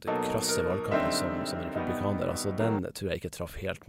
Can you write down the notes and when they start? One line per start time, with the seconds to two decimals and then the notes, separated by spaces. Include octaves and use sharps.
0.07 B2 F#3 A#3 D#4 A4
0.49 A#4
0.91 F#2 D3 G3 C4 D#4 E5
1.75 B2 G3 B3 D#4
2.59 D#3 F#3 A#3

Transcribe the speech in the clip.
krasse valgkampen som, som republikanere. Altså, den tror jeg ikke traff helt.